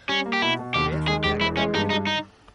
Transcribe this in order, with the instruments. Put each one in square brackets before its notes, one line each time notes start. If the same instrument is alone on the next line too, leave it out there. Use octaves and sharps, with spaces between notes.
[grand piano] G3 [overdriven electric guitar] C#4
[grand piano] A#3
[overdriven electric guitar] G4
[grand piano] B2 [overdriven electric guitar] E4
[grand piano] B2
[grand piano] D#2 [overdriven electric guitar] G4
[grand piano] D#3
[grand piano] G#3 [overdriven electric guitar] G#4
[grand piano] E1 [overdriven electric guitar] G4
[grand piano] E3 [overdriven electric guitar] E4
[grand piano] G#3 [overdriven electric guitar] C#4
[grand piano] G2 [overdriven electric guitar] D#4
[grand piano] G2 [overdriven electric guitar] D#4
[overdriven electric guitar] D#4